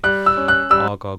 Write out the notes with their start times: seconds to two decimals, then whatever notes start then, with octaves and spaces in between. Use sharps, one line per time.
0.04 G3 F#6
0.26 E6
0.37 C#4
0.48 F#6
0.70 G3 E6